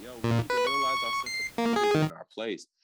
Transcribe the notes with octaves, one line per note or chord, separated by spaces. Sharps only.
A#2
B4
C#6
C#6
C7
A#3
G#4
D#3